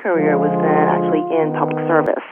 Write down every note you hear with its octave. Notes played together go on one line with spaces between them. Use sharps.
D3 F3 G#3 F4
D#3 B3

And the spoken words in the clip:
career was then actually in public service.